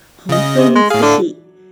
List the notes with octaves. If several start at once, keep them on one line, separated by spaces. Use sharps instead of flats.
C#3 D#5
C3
G#3
A2 G#4 F5
D3